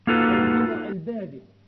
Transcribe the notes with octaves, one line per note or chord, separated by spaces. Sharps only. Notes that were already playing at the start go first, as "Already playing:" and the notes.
A#3 D#4 F4 F#4 A4 B4